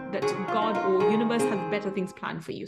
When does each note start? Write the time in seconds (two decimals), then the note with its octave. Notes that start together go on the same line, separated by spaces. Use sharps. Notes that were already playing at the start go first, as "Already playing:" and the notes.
Already playing: D#3 C4
0.22 F#3 G#4
0.48 F4
0.62 D#4
0.75 F4
1.00 D#3 G#4
1.39 C4 G#4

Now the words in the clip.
that God or universe has better things planned for you.